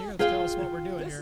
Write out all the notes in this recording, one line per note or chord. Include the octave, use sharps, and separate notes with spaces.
F4 G#4 F5 G5